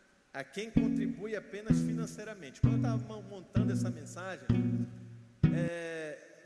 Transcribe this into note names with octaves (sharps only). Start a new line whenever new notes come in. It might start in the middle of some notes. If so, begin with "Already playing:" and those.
E3 A#3 C#4
E3 B3
B2 A#3 C#4
A#2 F#3 B3
A#2 F#3 B3
D#3 F#3 B3